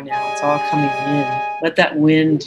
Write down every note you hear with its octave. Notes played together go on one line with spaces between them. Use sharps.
G3 G#3 D#5 G#5